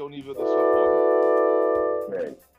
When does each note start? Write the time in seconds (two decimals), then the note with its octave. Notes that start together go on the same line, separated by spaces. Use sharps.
0.37 E4 F#4 A4 B4 D5